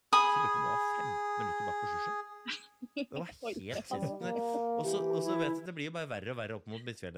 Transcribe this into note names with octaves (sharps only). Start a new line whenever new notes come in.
G#4 G#5 B5 D#6
G3
A#3
E3 G4
E4